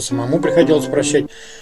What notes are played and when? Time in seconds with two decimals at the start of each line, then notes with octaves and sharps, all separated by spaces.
0.11 C#4
0.32 D3
0.43 C5
0.61 C3
0.83 C5
0.97 D3